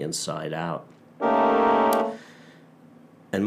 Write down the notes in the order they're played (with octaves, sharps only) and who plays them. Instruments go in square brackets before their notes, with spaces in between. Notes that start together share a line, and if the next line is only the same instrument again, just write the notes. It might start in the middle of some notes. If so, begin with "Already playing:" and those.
[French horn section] A3 A#3 C#4 [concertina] D#4 G4 A#4